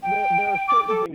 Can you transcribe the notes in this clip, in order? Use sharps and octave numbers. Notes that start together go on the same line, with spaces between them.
G5
D6
A4